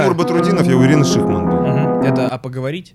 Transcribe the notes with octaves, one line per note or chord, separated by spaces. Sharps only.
B3
F3
F3
C3
F3
G#3
F3
B3
G#3
B3
C3